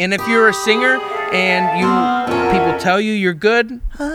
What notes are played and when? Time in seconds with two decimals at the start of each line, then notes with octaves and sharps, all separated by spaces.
0.18 G4 B5 D#6
0.67 G#4
1.10 A4 E5 F5
1.50 A5
1.82 B3 C4 C6 F6
2.27 F2 C#4 E4 A4 A#4 F#5